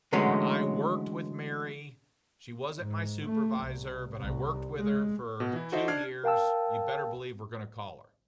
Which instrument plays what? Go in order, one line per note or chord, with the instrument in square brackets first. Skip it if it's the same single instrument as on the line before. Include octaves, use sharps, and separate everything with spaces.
[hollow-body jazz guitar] D3 E3 F#3 G#3 A3 C#4
[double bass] G#2
A3
C2
C2
G#3
[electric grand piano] B2
E3 E4
D#4 F#4 A4 C5 D#5 E5
D4 D5 F6 G#6 C7
[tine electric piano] A#4 F5 G5 A5 E6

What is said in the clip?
or I worked with Mary. She wasn't my supervisor, but I worked with her for two years. You better believe we're going to call her.